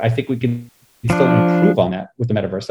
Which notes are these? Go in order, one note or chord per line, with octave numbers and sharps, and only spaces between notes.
F3 D4